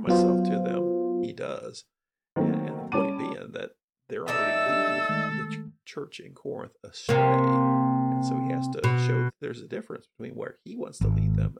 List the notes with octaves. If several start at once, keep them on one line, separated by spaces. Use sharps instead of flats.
F#3 B3 F4 C5
D#3 F#3 A3 A#3 C4
G3 C#4 A5 D6 D#7
D#4 A4 D5 E5 E6
D4 G4
D#3 G#3 A3
C3 A#3
B2
G#1